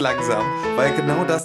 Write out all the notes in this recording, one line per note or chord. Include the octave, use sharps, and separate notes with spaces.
C#5
E3 B4
B4
A3 A4
F#4
C#3 F#4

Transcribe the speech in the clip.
langsam, weil genau das,